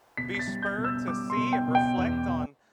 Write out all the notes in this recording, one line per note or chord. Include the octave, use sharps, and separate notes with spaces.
B2 B6
B6
A6
G3
G6
B2
E6
G3 D6
C6
B2
G5
B2
G5
E2
B2